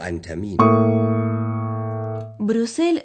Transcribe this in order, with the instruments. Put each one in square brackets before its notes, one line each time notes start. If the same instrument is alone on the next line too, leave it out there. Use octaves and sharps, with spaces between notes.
[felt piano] A2 A#3 C#6 D#6